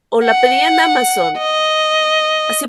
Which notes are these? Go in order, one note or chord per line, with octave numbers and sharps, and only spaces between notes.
F#5
D#5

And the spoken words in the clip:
o la pedí en Amazon, así,